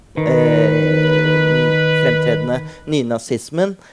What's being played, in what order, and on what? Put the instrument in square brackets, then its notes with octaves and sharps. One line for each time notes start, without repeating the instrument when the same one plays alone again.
[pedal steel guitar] D#3 [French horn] B4